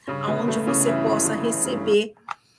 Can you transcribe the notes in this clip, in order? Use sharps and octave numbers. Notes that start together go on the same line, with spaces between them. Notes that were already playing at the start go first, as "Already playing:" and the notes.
G2 C#3 C#4
G1 B3
G1 A3
C#3 E3 C#4
G2 E3 E4
G1
G1
E3
G2